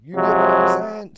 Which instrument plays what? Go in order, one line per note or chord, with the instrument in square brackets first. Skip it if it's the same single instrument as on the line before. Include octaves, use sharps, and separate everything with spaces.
[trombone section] C3 F3 F#3 G#3